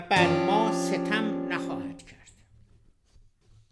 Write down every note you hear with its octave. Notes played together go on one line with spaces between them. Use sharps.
F3 C#4 D4 G4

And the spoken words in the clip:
بر ما ستم نخواهد کرد.